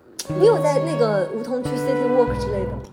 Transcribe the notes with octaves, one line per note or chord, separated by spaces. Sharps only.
D#3 C#5
D3 B4
B1 G#2